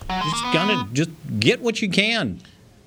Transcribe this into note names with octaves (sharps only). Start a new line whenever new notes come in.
F#3
G#3
A#3
B3